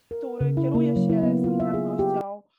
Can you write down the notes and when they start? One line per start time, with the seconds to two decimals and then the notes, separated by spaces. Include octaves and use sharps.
0.11 A#4
0.41 C#3
0.57 E4
0.74 A#3
0.96 F#3
1.10 E4
1.23 B3
1.44 F4
1.60 E5
1.74 G#4
1.99 G4